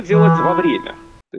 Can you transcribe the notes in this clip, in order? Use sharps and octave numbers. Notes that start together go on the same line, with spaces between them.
E3
E4